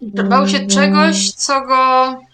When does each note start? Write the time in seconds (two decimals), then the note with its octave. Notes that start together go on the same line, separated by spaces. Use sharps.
0.14 G3
0.68 G3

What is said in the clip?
Bał się czegoś, co go